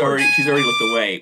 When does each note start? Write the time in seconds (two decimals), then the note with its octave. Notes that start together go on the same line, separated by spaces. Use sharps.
0.18 G#5
0.57 D6